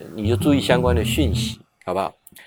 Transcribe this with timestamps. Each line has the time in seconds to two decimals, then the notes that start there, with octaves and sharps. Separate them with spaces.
0.25 G2
0.40 E3 G3
0.55 G2
0.71 E3 G3
0.86 E2
1.01 B2 A3
1.16 E2
1.32 B2 A3